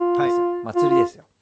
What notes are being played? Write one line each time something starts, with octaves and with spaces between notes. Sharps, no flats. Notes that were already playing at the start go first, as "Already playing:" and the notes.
Already playing: F4
F4
F4